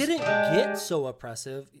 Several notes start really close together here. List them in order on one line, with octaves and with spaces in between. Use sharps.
D4 G4 G#3